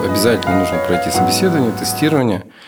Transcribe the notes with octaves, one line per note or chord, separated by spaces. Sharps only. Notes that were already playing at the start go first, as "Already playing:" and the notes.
Already playing: F#2 F3 G#3 B3 B4
D#5
F5
D#5
C#5
F5
G#2 F#3 B3 F#5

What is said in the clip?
обязательно нужно пройти собеседование, тестирование,